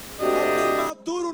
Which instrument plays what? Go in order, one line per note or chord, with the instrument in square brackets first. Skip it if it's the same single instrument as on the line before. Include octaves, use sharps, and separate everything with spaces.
[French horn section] C3 A3 F#4 [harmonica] D4 G4 D#5